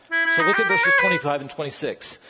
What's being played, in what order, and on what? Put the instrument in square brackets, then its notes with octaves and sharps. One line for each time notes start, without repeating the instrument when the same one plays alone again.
[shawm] E4
E4
D#4
G4
A#4
C#5
B4